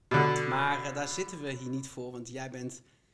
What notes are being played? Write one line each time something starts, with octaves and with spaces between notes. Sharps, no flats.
B2 D3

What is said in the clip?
Maar daar zitten we hier niet voor, want jij bent